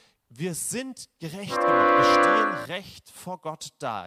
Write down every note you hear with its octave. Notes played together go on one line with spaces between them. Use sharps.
C4 D4 F4 B4 C#5 D5